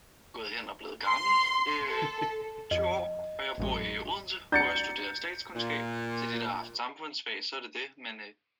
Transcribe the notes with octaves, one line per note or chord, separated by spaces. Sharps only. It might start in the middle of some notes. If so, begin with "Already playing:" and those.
C6
A4
F2 D#5
A1 F#2 G#3
D4 F#4 D5 A#5 G6 A6 C#7
A#2